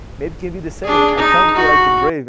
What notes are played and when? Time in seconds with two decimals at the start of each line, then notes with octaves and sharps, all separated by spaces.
0.83 D4 G#4
1.17 D#4
1.56 F#4